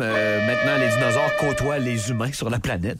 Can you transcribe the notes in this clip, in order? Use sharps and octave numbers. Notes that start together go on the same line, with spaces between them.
D5 D#5